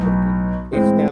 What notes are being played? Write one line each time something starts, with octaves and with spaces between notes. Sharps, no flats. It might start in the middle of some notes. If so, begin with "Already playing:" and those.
Already playing: B1 A2 F#3 B3 D#4
A2 E3 G#3 C4